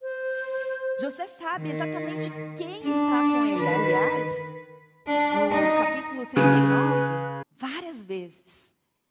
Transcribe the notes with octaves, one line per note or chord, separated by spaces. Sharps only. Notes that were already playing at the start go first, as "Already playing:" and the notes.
C5
D#3
D4
D#3 B4
D4
D#4
C#3 B4